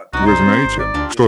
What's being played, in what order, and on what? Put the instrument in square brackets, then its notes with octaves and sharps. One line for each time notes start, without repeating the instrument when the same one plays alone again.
[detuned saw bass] C2 [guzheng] D#4 D5 [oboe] F#4
[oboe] C5
[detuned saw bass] C4
G#1
[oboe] D5
[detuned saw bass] D2 [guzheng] D4 F4 G4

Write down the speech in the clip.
Вы знаете, что